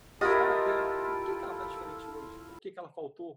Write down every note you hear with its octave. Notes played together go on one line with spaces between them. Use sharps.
E4 F4 G4 A4 A#4 D#5